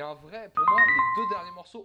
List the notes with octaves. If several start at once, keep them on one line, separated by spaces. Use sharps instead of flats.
D#6
C6
A#6
B6
C6